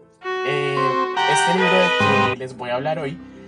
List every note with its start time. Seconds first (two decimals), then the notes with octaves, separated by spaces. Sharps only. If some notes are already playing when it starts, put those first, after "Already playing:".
0.23 F#4
0.77 C4
1.17 G4 F#5 G5 A#5
1.58 A4 B4 D#5
2.00 G#2 G3 C4